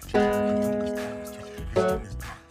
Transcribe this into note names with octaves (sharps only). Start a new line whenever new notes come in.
G#3 B3
F#3 A3